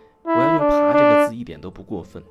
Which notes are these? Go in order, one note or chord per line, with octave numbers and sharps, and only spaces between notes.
E4
D4
D4